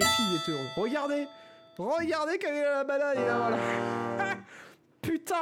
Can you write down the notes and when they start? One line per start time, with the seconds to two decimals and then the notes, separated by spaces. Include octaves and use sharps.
0.01 E5 A5
3.17 G2 A#2 G3